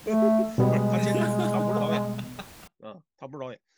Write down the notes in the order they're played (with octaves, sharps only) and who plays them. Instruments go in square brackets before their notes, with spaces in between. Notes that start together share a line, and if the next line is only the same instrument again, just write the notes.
[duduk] A3
[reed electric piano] B2 G3 B3 [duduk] G#3